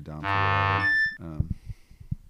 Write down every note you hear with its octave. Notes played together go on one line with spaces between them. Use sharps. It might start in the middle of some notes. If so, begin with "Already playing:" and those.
G2
A6